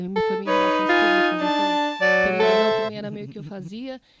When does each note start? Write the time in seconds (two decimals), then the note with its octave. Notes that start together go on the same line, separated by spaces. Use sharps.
0.16 A4
0.47 D#4 B4 C#5
0.89 F4 G#5
1.41 D4 A5
2.01 F#3 D5
2.40 A4 C5 E5